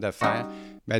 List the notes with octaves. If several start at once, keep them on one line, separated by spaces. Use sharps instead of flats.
G3 D#4 F#4